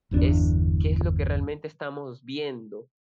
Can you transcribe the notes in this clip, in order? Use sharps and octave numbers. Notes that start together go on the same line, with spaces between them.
G1 E2 D3 D4